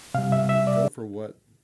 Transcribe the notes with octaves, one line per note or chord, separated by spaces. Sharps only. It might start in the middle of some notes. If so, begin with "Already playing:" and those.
C3 G3 F5
E5
E5
D5